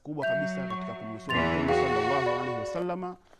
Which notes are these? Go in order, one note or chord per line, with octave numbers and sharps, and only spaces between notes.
F#3 E5 G6 F7
C#6
E2 E3 C6 A6 F7
F#4 G#4 F5 G5
D5 B5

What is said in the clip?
kubwa kabisa katika kumnusuru mtume salallahu alaihi wasalama